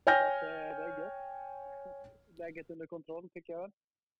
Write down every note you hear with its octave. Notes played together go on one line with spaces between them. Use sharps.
C#5 G5 G#5 F6 G6 A#6